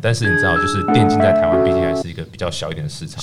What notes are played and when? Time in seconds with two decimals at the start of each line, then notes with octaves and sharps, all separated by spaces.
0.24 D4 G#4 G#6
0.56 E6
0.88 A3 D4 A4 F#5
1.20 E5
1.52 C#4 F#4 A4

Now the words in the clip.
但是你知道，就是电竞在台湾毕竟还是一个比较小一点的市场。